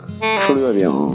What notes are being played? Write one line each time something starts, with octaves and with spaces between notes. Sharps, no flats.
A3
G3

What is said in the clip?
吃的月饼